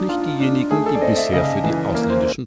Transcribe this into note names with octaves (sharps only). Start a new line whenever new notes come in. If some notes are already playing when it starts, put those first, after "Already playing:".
Already playing: D4 D#4
F4
D4
A3 G#4
A4
D5
C4 D#5
E5
C#3 D#5
E3
A#3
C5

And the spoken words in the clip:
nicht diejenigen, die bisher für die ausländischen